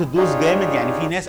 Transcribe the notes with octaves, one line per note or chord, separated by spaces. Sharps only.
D4 D#4 F4 G4 G#4 C#5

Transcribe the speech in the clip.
ال dose جامد يعني في ناس